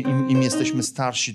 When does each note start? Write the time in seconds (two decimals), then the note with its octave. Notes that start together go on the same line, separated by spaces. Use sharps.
0.05 C4
0.35 C5
0.52 D#4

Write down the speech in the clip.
im, im, jesteśmy starsi,